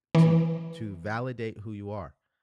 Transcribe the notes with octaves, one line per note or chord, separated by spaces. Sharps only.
E3